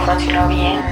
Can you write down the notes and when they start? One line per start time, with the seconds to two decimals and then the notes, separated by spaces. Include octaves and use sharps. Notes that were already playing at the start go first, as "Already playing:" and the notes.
Already playing: D4
0.44 G#4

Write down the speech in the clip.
funcionó bien,